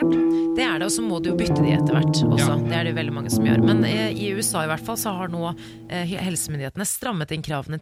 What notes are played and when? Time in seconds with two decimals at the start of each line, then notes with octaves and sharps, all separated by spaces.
0.02 E3
1.28 F3
1.50 D3
1.59 D#3
1.90 D#3
2.22 A#2
3.32 A2
3.48 A#2
3.63 E3
3.79 E3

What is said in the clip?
hvert. Det er det, og så må du jo bytte de etter hvert også. Ja. Det er det veldig mange som gjør. Men eh, i USA i hvert fall så har nå eh, helsemyndighetene strammet inn kravene